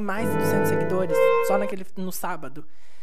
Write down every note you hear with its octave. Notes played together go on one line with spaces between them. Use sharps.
G#1 G2 E3 A4 B4
A#4 C5